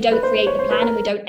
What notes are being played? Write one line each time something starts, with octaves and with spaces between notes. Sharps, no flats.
B4
C5
C5
C#5
C5
B4
A#4